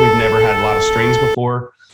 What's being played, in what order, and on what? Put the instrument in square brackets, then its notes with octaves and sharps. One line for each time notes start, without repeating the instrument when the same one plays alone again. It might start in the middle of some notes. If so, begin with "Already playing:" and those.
Already playing: [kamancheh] A4
A4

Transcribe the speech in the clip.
We've never had a lot of strings before.